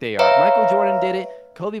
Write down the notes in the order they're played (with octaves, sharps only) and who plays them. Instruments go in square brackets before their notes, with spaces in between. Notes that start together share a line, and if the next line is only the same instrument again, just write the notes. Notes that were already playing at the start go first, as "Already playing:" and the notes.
[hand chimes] B4 C#5 E5 F5 A#5